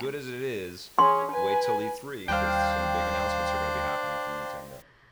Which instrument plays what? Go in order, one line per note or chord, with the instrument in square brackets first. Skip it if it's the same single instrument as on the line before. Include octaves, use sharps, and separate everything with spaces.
[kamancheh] C#4 G#4 [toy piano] C6
[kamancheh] B4 G#5
[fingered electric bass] D#2 G3 [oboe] D4 [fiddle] C5 [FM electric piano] F5 G5